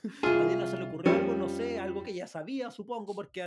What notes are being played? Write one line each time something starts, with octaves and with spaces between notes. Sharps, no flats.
C2 F4 G#4
F2 F3 G3 C#4